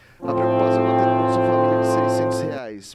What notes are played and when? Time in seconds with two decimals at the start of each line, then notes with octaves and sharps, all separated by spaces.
0.22 A2 F3 C4